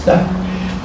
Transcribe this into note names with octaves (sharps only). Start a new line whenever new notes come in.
F#3